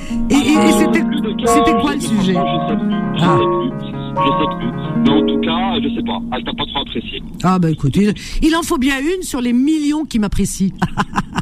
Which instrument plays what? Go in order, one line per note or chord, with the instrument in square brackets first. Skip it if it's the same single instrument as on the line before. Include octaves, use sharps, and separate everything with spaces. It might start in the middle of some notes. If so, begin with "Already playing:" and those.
Already playing: [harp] C#4 D#4
A#3
A#3
[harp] G#3 [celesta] F4 A#4 D#5 G#5 C#6
[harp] F3
F3
A#3
A#3
C#4
[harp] A#3 [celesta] A#4 F5 C#6
[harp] C#4
C#4
C#3
D#3
[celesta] C#5 F5 C#6
[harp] D#3
F3
G#3
G#3
F3
C#3
D#3
[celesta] F4 C#5 A#5 C#6
[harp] C#3
C#3
[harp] D#3 [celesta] C#5 A#5 C#6
[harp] F3
F3
C#3
C#3
D#3
A#3
[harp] C#4 [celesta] D#4 G#4 C#5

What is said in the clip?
Et, c'était quoi le sujet Je sais plus. Je ah. sais plus. Je sais plus. Mais en tout cas, je sais pas. Elle t'a pas trop apprécié. Ah bah écoute, il, en faut bien une sur les millions qui m'apprécient.